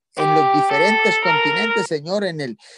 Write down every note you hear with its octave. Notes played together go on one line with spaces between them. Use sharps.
G4
A4
A#4